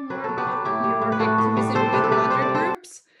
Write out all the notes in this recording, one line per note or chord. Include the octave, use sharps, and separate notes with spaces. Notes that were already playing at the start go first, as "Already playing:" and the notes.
Already playing: D5
F#3 B4
F#3 A4
G4 B4
F#3
A2 E4 G4
G3
A2
B4
A2 F#4 A4
A2
G3
G3 A4 C5
C3 G4 B4
A4
C3 G4 B4
G3 C5
D5
G3
A4 C5